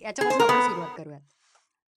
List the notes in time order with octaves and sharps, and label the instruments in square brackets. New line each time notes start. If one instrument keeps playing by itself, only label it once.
[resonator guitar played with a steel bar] G#4
C5
A#4
B3